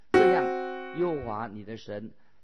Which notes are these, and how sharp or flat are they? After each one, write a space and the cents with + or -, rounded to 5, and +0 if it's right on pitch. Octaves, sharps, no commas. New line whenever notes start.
C4 +5 F#4 +0